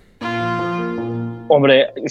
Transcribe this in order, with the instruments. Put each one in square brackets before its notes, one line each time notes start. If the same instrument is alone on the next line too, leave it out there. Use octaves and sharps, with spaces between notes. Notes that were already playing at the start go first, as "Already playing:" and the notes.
[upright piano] A#2 [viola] F4
[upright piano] F3
F3
A#3
A#2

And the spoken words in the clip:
Hombre,